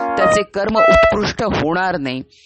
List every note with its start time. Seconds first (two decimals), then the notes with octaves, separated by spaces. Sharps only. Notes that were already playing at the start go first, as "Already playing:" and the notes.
Already playing: A#3 C#4 F4
0.19 D#5
0.75 E5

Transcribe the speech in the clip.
त्याचे कर्म उत्कृष्ट होणार नाही